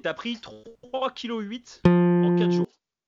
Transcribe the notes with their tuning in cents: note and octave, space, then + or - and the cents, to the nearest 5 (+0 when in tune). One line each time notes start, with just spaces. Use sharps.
F3 +5